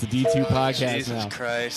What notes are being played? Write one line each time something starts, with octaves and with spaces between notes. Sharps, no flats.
A#4 E5